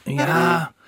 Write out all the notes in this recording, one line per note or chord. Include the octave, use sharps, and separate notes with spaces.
D4
F3
B2